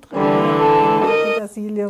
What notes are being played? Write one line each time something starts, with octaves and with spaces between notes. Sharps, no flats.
D3 E3 G3
A4
A#4 D#5